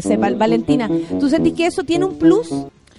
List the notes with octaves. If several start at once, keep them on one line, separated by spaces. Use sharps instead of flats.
G2
A2
B2
E3
D3
E3
F#2
E2
D3
E3
C#3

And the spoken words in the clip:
sepa, Valentina, ¿tú sentís que eso tiene un plus?